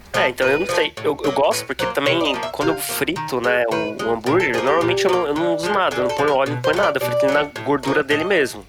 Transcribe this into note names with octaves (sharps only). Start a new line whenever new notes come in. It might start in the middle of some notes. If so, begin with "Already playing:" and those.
F3 A3
A#2 B4
F3 A3
A2
F#3 A#3
A2 B4
F#3 A#3 C5
C3 C#5
D5
D#5
F3 A#3
E5
C3 F5
F3 A#3
D#3
G#3
D#3 B4
G#3
A#2 A#4
A4
F3 A#3 G#4
G4
A#2
F3
A#3
D3
F3 G#3
D3 G#4
A4
F3 G#3
A#4
B2
C5
F#3 A3
D5
B2 D5
F#3 A3
A2
F3 A#3
A2 D#5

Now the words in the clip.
É, então eu não sei. Eu, eu gosto porque também, quando eu frito, né, o, o hambúrguer, normalmente eu não, eu não uso nada, eu não ponho óleo, não ponho nada. Eu frito ele na gordura dele mesmo.